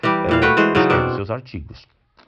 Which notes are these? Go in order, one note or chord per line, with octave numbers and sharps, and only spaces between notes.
E3 G3 G4
A#2 E3 F5
A3 F#4 B4 G5
E3 G#3 C5
C#3 E3 F#3 D#4
B2 C4 D4